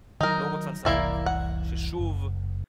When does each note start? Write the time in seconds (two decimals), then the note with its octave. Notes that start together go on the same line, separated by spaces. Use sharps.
0.21 D#3 E3 F#3 D#4 A#4
0.85 F1 C2 E3 A#3 E4 D5
1.26 F#5
1.99 F#1